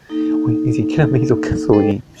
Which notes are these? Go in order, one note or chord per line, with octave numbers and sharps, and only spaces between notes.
A#3 D#4 A4
A#3 D#4 A4
G3 D4 A4 C5 D#5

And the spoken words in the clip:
Uy, ni siquiera me hizo caso y